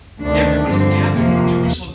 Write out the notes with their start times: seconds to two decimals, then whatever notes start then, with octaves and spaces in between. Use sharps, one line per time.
0.21 D2 C3 D#3 D4
0.69 G2 D3 F3 C4
1.17 F2 C3 F3 A#3